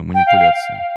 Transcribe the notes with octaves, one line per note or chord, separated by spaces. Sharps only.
G5
F5
F5